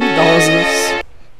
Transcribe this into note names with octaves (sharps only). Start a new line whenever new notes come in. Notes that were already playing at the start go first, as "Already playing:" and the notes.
Already playing: C#4 F#4 A4
D#5
C#4 F4 A4